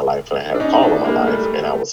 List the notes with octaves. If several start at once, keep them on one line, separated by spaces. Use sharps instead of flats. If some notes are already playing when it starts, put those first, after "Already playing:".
D4
C#4 D#4
D#4
D4 E4
G#3 A#3
G#3
G3 A3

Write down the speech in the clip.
life and I had a call on my life and I was